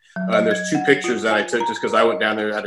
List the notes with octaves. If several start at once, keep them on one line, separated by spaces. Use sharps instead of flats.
F#3
D#5
G#6
F#5
F4
G#5
A#5
D#5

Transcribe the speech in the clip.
Uh, and there's two pictures that I took just because I went down there out